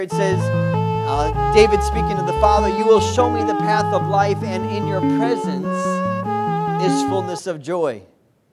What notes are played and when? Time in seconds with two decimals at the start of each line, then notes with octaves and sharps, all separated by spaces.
0.12 E3 A4
0.32 A2
0.43 C5
0.53 E3
0.74 A2 A4
0.95 A2
1.15 A1
1.35 C#3 G#4
1.55 C#2
1.76 C#2
1.96 E3 G#4
2.17 C#3
2.27 A4
2.37 C#2
2.58 G#3
2.78 G#3
2.99 F#2
3.19 D#4 G#4
3.40 D#4
3.59 E3
3.80 G#2
4.01 D#3
4.21 G#2
4.42 A3 A4
4.62 G#2
4.83 D#3
5.03 C#4
5.24 F#4
5.44 F#3
5.64 F#3 C#5
5.85 F#3
6.05 A2
6.26 A3 G#4
6.47 E3
6.67 E3
6.87 C#4
7.08 A2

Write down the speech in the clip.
It says, uh, David speaking to the Father, You will show me the path of life, and in your presence is fullness of joy.